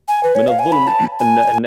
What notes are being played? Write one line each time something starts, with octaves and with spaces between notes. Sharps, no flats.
G#5
B4
C#5
F5
G#5
B5
A5
G#5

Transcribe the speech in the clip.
من الظلم ان إن